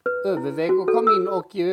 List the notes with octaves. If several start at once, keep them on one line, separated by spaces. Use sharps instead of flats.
B4
E4
F#4
A4
E6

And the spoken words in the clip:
överväg att komma in och